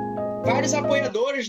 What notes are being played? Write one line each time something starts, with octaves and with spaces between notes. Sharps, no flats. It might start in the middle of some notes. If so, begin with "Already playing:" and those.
Already playing: A#2 G#3 C4 G#5
D#5
A#2 G#3 C4 C5
D#5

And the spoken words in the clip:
vários apoiadores